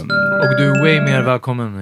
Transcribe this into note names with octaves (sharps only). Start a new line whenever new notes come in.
G3 F6
G3
G#6
F#3
G#3 E7
A3
C#7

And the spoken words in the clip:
Ehm, Och du är way mer välkommen